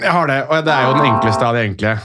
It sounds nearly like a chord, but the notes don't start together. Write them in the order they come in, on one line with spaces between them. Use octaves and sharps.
A#3 C3 C4 A3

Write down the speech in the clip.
Jeg har det, og det er jo den enkleste av de enkle.